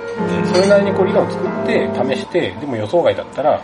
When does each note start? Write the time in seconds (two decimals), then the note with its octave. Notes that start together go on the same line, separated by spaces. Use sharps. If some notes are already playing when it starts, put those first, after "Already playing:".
Already playing: A#4 C#5
0.18 G#2 F3 G#3
0.82 G#2 F3 G#3 G4 A#4
1.14 G#4 C5
1.45 G#2 G3 A#3 C5 E5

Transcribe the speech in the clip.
うん。それなりにこう理論を作って、試して、でも予想外だったら、